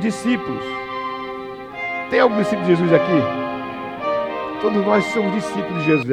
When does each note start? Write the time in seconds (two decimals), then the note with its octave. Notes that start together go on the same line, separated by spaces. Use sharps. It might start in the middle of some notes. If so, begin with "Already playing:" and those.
Already playing: C4 G4
0.60 C6
0.88 C6
1.74 C4 F4 G#4 F5
2.31 D#5
2.88 D5
4.01 A#3 D#4 G4 D5
4.29 C5
4.58 D#5
4.86 C6
5.71 D#6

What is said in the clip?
discípulos. Tem algum discípulo de Jesus aqui? Todos nós somos discípulos de Jesus